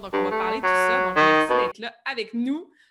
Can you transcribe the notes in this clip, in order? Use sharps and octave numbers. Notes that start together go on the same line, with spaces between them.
G2
A3
F#3
D#3
B2